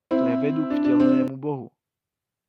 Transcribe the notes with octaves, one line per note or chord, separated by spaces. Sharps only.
C4 E4
D4
D4
C4